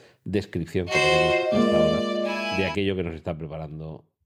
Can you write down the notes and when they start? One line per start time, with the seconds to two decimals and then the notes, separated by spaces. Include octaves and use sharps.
0.87 F4 F#4 C5 D#5
1.52 G#3 A#3 D5
2.25 E4 G#5